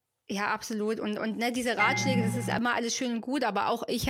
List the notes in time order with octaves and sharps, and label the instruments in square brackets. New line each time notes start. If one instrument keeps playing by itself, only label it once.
[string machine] A#2 F#3 G3 [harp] G#5 C7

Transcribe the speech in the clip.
Ja, absolut. Und, und ne, diese Ratschläge, das ist immer alles schön und gut, aber auch ich